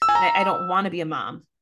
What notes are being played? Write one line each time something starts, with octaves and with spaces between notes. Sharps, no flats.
E6
G#5
A#5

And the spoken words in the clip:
and I, I don't want to be a mom.